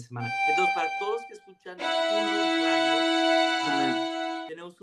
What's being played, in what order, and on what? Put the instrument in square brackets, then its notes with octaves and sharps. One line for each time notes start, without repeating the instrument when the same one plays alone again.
[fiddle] G5
[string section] E4 F#5